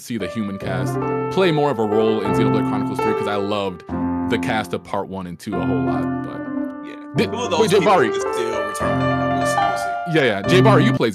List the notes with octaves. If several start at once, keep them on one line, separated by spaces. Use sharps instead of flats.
D5
C2 C3 F3 C5
C4
D4
F4
G4
A4
A4
A4
G4
F4
G4
C2 C3 F3 A4
A4
G4
F2 F3
F2 C3 F3 F4
F4
D4
D4
C4
D4
G2 F3 D4
F4
G4
A4
G4
G4
C5
A4
D5
F2 C3 F3 D5
F5
D5
F5
D5
F5
D5
G5
F5
C2 C3 F3 D5
D5